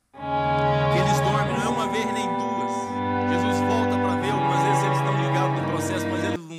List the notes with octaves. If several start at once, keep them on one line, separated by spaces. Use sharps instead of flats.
D#2 C#3 G#3 C#4
A#2 G3 B3
G2 G3 B3
C#3 E3 G3 C#4
G2 E3 A#3 D#4